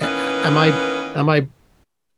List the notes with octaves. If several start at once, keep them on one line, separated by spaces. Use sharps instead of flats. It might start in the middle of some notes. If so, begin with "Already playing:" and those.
D#3 E3 A#3 B3 C#4 B4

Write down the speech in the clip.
am I am I